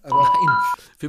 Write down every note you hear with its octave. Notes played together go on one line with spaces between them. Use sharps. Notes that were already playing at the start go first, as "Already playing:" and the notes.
B5
F6